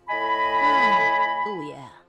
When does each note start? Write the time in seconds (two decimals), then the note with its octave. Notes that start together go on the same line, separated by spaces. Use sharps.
0.09 A2 D#5 G#5 B5